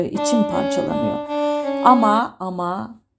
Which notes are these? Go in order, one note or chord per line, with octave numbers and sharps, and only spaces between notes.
D4
C#4
D4
D4
C#4